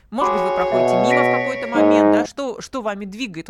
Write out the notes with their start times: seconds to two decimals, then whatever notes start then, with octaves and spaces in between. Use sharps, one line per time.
0.21 F#4 G#4 C#5 B5 C6 D6
0.72 B2 E5
1.11 A#6 B6 D7
1.75 G#2 D#4